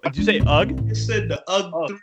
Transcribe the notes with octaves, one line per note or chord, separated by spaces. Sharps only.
G#3 D4
D1 A#2
C2
A1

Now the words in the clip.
Did you say UGG? It said the UGG oh.